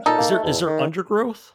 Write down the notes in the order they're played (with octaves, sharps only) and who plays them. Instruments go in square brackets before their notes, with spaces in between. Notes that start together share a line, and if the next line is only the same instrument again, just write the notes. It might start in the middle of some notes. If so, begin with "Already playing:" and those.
[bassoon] A#2 [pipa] D#4 A4
[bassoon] A#3
A3
E2
D#3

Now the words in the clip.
Is there is there undergrowth?